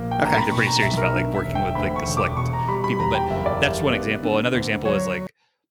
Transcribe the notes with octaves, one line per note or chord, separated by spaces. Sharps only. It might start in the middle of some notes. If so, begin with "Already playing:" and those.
Already playing: A#1 A#3
G5
D4 A#5
B5
B2 C#6
A#5
B1 E5
A#4
D3
E5
E1
G5
D2 B5
C#6
E1
D6
B2 C#6
A#5
G3 B5
B5
E2 A#5
G5
F#1 E5
D5
G3
B3
D3
D2
F#3 C#5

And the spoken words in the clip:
I think they're pretty serious about like working with like select people. But that's one example. Another example is like